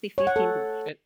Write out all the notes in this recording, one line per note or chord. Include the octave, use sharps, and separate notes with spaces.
C#5
F#5
A4